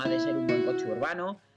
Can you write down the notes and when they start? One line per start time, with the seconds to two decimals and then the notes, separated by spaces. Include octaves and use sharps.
0.05 E4
0.49 F#4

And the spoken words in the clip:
ha de ser un buen coche urbano,